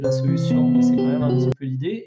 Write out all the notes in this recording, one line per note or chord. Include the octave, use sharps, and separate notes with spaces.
C3 C5
E3
B3
B3
B3 G4
C3
F#4